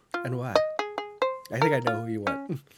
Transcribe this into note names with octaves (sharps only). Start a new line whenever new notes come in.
F4
D#5
G#4
G#4
C5
A#4
F4
C#4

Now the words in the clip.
and why? I think I know who you want,